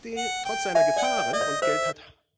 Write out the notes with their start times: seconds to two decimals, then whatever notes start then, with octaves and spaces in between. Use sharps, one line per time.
0.17 F#5
0.45 G5
0.75 E5 G#5
0.97 D5 F#5
1.04 G5
1.18 C#5
1.33 D5 D#5
1.41 C#5
1.62 C5 E5